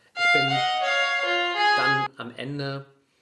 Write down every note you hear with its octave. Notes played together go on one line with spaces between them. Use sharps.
F5
D#5 F#5
C#5 F5
F4
G#4 G#5